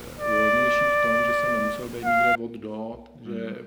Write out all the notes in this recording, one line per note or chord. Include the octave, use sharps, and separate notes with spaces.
D5
F5